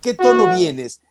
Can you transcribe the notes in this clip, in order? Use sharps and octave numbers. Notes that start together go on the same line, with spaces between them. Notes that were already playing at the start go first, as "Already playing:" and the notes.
A2 E3 F#4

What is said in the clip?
qué tono vienes,